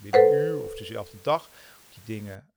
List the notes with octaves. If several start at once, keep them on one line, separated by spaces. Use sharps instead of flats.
A4 B4 C5 F#5